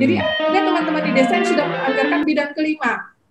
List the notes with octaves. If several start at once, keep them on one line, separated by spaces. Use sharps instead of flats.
D#5
D#4
F3
G#3
A#3
G4
F4
E3
C5
A4
D4